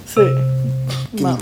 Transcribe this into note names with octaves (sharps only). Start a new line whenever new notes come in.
C3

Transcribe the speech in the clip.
Sí. Más